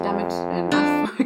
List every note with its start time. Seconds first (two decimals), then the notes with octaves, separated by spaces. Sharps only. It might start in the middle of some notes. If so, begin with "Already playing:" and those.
Already playing: F2
0.72 D4